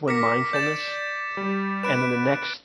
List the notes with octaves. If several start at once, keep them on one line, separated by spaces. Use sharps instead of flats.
A#4 D6 A#6 B6 C#7
D5 G6 A6 E7
G3
B4 B5 F#6 D7 E7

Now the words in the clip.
one, mindfulness. And then the next